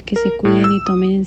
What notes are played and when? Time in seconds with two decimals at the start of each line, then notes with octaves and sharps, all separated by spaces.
0.16 A#4
0.45 A2
0.64 E6
0.86 D#6